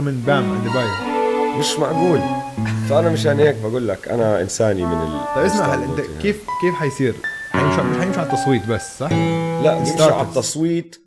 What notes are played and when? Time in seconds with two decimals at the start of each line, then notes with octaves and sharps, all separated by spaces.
0.23 G3 D#4 F#4
0.66 A#5 B5 F6
1.02 B3 D4 A4
1.90 C3 C#4 G#5
2.58 A2
4.81 A3
5.12 D4
6.48 B5
7.24 A6
7.54 F#2
7.84 B2
8.10 C#4
8.30 G5
9.11 E3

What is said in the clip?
من بام اديبايو مش معقول. فأنا مشان هيك بقول لك أنا إنساني من ال طيب اسمع هلا أنت كيف كيف حيصير؟ حيمشوا مش حيمشوا على التصويت بس صح؟ لا بيمشي. على التصويت.